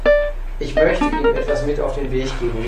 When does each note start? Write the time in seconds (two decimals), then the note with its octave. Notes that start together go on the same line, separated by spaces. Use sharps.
0.06 D5
0.77 D#5
0.89 C5
1.01 D4
1.12 D#4
1.24 A#4
1.36 C5
1.48 D5